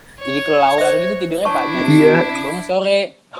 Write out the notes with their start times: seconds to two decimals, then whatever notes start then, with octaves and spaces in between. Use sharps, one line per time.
0.19 C#5
0.78 C5 E5
1.45 D4 E4 C#5 A5 C#6